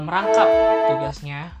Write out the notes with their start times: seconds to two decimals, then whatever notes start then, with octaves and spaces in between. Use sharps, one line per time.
0.21 E4 A4